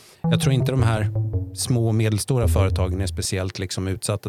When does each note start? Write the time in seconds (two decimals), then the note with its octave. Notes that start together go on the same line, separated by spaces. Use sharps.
0.24 E3
0.43 D#3
0.60 C3
0.79 F#2
0.97 A2
1.15 A2
1.33 F#2
2.43 E2
2.57 F#2
2.69 E2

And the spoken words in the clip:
jag tror inte de här små och medelstora företagen är speciellt liksom utsatta.